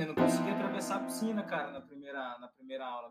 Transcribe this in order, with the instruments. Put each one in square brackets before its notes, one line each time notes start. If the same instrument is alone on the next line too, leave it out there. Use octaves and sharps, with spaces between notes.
[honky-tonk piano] F3 B3 C4 D#4 E4